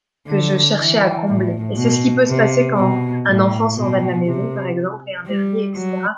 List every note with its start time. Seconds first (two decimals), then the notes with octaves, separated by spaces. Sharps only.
0.28 D3
0.78 E3
1.28 A2
1.77 B2
2.27 C3
2.77 B2
3.26 A2
3.76 B2
4.27 C3
5.26 G3
5.75 F#3